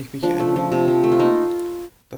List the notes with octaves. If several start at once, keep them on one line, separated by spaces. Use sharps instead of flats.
F3 D4
A3
F3
C3
F3
A3
F4
A#3 D#4